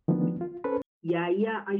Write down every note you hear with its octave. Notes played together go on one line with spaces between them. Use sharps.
D#3 F3 F#3 A3 B3 D4
F4
C#4 A4 B4 C5